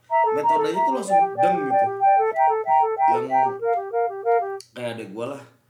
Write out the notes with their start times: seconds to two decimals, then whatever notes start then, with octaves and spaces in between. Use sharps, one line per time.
0.09 E5 A#5
0.26 A4
0.42 E5 A#5
0.57 A4
0.73 E5 A#5
0.89 G4
1.05 D5 G5
1.20 G4
1.36 D5 G5
1.53 G4
1.68 D5 G5
1.84 G4
2.01 D5 G5
2.17 A4
2.32 E5 G5 A#5
2.48 A4
2.64 E5 G5 A#5
2.81 A4
2.96 E5 G5 A#5
3.12 A4
3.28 E5 G5 A#5
3.43 G4
3.60 A#4 F5
3.76 G4
3.92 A#4 F5
4.08 G4
4.24 A#4 F5
4.40 G4